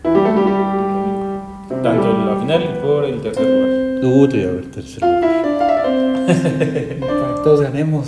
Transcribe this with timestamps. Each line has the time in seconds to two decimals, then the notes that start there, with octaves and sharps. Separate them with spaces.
0.04 E3 E4
0.15 G3 G4
0.25 A3 A4
0.36 G3 G4
0.46 G3 G4
1.70 C3 C4
1.84 E3 E4
1.93 A4
1.98 G3 G4
2.53 B3 B4
3.36 C4 C5
5.02 F4 F5
5.22 E4 E5
5.43 D4 D5
5.60 F5
5.69 E5
5.77 D5
5.84 C4 C5
7.02 C5
7.08 D4 D5